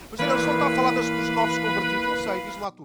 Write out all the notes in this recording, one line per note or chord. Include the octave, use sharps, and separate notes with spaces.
E3 A#3 E4 B4 D5 F5 B5